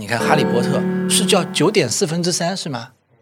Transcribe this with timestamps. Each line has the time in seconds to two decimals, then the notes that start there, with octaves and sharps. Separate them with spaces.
0.20 A2 D3 F#3 G3 A3 G#6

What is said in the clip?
你看哈利波特是叫九点四分之三是吗？